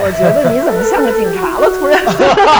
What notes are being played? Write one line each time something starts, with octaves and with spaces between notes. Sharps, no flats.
E5
E5
A4
B4
A4
B4
A4
B4
A4
G4
F#4
E4
F#4
G4